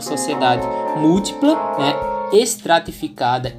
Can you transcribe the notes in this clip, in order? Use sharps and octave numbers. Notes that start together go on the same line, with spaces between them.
C4 G4 G#4
F#3 C4 D#4
A4
D4 G5 A5
G#3 A3 A#4 C5
A4 A#4 C5 C#5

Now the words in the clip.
sociedade múltipla, né, estratificada